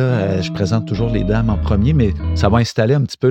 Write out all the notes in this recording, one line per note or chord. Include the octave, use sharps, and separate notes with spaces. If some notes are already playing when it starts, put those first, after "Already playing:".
E3 D#4 E5
F#1 F#2 C3 D#5
D#2 D3 G#3
E2 D#4 B4